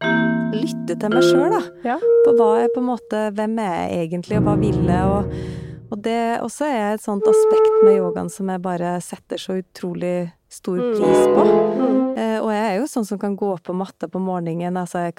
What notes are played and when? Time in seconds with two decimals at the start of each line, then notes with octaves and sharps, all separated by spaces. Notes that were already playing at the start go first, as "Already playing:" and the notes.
0.01 E3 A#3 C4 E4 G4
1.11 E3 F4 C5
2.02 A#4
4.28 A#1 D#2 C3 D#3 F#3
7.20 A4
10.98 D2 G2 G#3 D4 F#4 B4
11.32 E3 G#3 A3 E4 F4 G#4
11.76 C4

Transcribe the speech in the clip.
lytte til meg sjøl, da. Ja. På hva jeg på en måte Hvem er jeg egentlig, og hva vil jeg, og, og det også er et sånt aspekt med yogaen som jeg bare setter så utrolig stor Mm. pris på. Mm. Eh, og jeg er jo sånn som kan gå på matta på morgenen, altså jeg